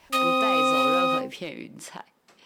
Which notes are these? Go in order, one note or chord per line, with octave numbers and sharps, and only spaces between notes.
C4 D#6